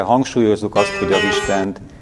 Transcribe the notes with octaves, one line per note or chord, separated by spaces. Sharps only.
G3
G#3
G4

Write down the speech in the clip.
hangsúlyozzuk azt, hogy az Istent